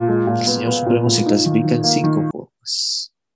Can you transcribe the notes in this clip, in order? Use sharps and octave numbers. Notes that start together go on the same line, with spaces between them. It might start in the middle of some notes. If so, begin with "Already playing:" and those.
Already playing: A#2
G#3
A#2
B3
B3
A#2
A#2
D#4
D#3
D#3
A#3
D#3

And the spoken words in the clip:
el Señor Supremo, se clasifica en cinco formas.